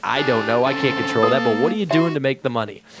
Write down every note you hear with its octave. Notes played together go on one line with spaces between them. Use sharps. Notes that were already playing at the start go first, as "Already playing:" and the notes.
D4 G4 G#5
D3 C4 C#4 A4
A#3 B4 D#6
F#4 E5 C6